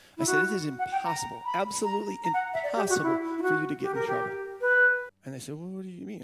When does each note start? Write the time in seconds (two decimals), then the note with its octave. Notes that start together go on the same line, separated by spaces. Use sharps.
0.18 E4
0.27 F#4
0.79 F#5
0.92 G5
1.05 A#5
1.45 B5
1.84 A#5
2.24 A#5
2.34 F#5
2.53 E5
2.63 D5
2.76 G4
2.89 F#4
3.03 E4
3.38 E4
3.42 F#4
3.82 G4
3.95 A#4
4.07 G4
4.61 B4